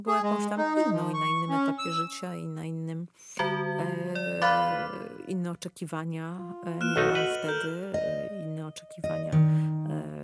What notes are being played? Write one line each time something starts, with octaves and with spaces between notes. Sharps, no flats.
G#4
G#3
D#4
D#4
F3
C#6
C#4
E6
D3 G3 F#4
D5
F4 B4 D6
F4
A#3 F6 F#6 E7
B1 A3 D#4 F#4 A4
B4 D#5 F#7
A4 A#4 F6 G6
D#5
D#5
D#3